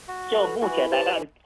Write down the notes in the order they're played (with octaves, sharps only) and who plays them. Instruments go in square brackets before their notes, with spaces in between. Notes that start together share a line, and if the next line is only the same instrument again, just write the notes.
[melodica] F#4
[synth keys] A4 B4
[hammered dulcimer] E3 [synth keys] E4 [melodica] F#4
[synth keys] G4 C5 C#5 [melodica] A5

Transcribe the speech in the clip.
就目前来看，